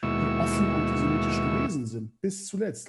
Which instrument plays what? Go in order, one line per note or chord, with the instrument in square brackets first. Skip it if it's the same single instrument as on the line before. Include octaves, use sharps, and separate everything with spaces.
[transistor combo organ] D#2 B2 G#3 E4 C#6 E6